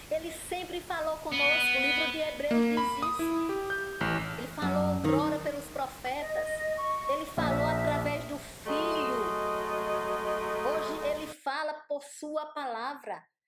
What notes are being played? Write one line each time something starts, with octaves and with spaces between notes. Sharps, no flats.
B3
A#3
B5
D#6
E4
G4
G6
A1
F#2
D#3
D#5
C#6
A#1 E5
F#3 G#3 A3 D#5